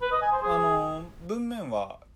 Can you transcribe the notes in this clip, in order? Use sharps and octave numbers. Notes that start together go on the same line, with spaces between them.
B4
D#5
G#5
C5
G#4